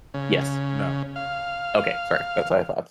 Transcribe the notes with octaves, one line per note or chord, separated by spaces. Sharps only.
C#3
F5